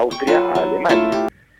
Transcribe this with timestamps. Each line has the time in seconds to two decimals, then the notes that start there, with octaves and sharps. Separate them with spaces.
0.11 G5 C#6
0.27 F#3 F4 A4 B4
0.55 F#3
0.89 A3 E4 F4 A4
1.12 G4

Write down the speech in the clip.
Austria a Alemania.